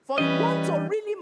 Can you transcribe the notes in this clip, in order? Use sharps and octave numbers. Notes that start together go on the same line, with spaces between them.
E3 G3 C#4 B4 D#5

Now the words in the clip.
For you want to really